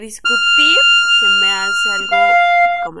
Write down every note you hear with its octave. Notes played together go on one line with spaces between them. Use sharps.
F6
F5